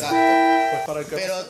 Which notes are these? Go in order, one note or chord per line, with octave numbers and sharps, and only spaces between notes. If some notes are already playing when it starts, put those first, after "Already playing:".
E4 A#4 E5 G5